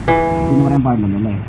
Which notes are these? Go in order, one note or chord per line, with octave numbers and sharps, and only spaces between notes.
E3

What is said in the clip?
എന്ന് പറയാൻ പാടില്ലല്ലോ അല്ലേ?